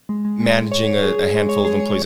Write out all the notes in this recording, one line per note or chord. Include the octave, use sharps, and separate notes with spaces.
G#3
G#3
G#3
G#3
C#5
C#5
G#4
G#4
G#3
C#5
G#4
C#5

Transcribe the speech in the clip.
managing a, a handful of employees.